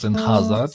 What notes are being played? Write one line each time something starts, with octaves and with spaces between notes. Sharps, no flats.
A3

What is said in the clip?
ten hazard,